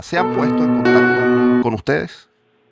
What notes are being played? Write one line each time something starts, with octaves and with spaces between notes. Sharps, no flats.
B2 A4
B2
B2
B2
B2 F#4
B2
B2
B2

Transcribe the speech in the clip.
¿Se han puesto en contacto con ustedes?